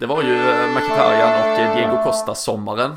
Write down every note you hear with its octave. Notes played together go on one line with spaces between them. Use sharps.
D4 A4
A3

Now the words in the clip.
Det var ju eh, Mkhitaryan och Diego Costa sommaren.